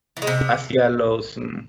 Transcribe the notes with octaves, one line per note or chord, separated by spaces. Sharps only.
E3
G#3
C3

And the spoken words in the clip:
hacia los,